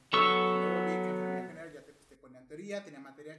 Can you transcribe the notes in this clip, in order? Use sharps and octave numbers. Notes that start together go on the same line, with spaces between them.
F#3 B3 A4 C#6 E6